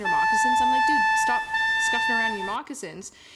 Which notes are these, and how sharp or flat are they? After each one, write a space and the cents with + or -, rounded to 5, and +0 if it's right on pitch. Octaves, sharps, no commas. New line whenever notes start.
A5 -5
A5 +20